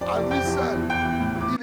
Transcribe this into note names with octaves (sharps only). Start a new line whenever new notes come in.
F2 D5
C3 E3
F2 G5
C3 E3
E2
E3
E2 G5
E3
A2
E3
D6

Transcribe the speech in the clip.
à lui seul, il